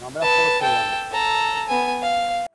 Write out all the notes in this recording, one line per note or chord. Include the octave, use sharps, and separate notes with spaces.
B4 A5
A4 G5
A4 A#5
B3 G#5
F5